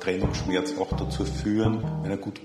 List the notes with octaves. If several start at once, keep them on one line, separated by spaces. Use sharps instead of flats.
A#1 D#2 G#2 C#3
D4
C2 D#3 F#3
A2 A#3 B3
D2 D#3 G3